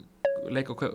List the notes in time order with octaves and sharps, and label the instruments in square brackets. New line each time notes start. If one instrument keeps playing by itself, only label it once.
[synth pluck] C#5